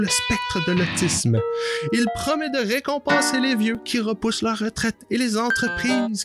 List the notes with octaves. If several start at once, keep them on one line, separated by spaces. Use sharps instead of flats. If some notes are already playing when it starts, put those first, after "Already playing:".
B4
E2 G2
A#4
F5
A#3 D4 F#4
G6
F3
G3 D4 D#4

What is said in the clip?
le spectre de l'autisme. Il promet de récompenser les vieux qui repoussent leur retraite et les entreprises